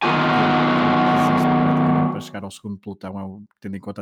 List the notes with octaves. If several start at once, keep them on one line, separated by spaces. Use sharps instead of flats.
D#3 F#3 B3 F4 G4 G#5